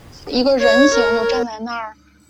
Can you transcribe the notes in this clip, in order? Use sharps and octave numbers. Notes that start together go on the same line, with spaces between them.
C#5
A#4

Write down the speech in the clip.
一个人形就站在那儿，